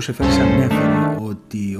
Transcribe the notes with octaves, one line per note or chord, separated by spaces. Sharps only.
C#2 G2 C#4 A4 C5
D#3 A3 D4